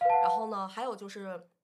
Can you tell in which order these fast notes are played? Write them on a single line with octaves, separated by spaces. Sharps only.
F5 B4 A5 F#5